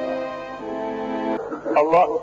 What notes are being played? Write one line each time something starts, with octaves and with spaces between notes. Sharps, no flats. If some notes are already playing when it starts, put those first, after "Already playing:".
Already playing: C4 E4 C5 D#5
A3 C4 E4 G#4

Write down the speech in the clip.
Allahu